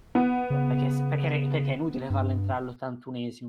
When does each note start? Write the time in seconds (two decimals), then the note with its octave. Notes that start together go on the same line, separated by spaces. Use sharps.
0.15 B3
0.50 C#3
2.10 G2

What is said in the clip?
Perché, perché, perché è inutile farlo entrare all'81esimo.